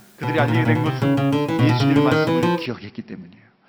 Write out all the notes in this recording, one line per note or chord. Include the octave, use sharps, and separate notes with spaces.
B2
B2
A#2
B2
A#2
B2
C3
C#3
C#3
D3
E3
B2
B2
C#3
D3
D#3
E3
F3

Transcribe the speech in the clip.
그들이 알리게 된 것은 예수님의 말씀을 기억했기 때문이에요.